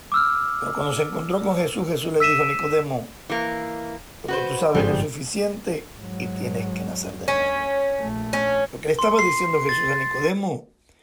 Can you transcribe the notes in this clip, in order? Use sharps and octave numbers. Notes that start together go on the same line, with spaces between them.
D6 E6 F6
E6 B6 D#7 E7
E3 A#3
F#4 B4 C5
G1 G#2 F3 G3 C4 G#4
G#2 F#3
C#4
A#1 A3
C#4
C6
C7
A6